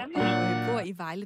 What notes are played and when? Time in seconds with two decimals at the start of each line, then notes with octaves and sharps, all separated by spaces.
0.16 A#2 F#3 D4 F#5